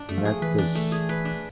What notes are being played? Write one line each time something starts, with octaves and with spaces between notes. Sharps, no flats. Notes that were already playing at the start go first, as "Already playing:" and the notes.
Already playing: D4
A3
F3
G#4
E3 B4
D4
A3
G#4
B4
D4